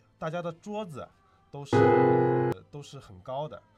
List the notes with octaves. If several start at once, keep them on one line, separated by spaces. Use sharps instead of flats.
C3 F3 G#4 A#4 B4